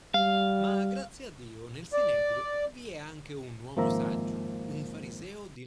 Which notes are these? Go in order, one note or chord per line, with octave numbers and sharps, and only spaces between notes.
G3 F5
D5
G#1 F3 A#3 E5 A#5